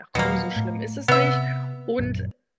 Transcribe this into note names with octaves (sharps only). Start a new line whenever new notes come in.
D#1 B2 F#3 A#3
A2
C3 B3 E5
A#1 F#2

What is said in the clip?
ach komm, so schlimm ist es nicht. Und